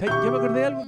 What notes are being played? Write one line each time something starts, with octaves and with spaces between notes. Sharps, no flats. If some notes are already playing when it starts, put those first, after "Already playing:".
B2 D#3 G4 E5 C#6 G6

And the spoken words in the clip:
ya me acordé de algo Mm.